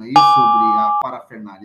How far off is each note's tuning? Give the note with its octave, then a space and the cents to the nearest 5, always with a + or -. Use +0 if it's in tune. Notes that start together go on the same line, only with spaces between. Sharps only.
G#5 +0 D6 +0